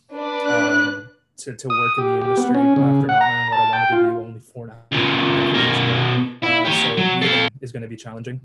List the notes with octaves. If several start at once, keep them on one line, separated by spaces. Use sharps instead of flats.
D4 B4 D5
F#6
D#6
G4
G4
B3
C#4
C#3
F#5
A#5
A5
G5
F4
C#2 A#2
B2 A#4
E4
G4 C#5
F#3
A4 F5